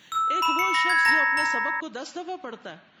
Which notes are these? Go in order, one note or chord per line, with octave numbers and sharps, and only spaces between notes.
E6
B5 E7
C#7
B5 A#6
G#6
A#5 A#6
A#5